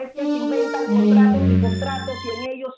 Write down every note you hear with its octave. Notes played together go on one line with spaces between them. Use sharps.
D4
A#4
G#3
F#2
A6
C6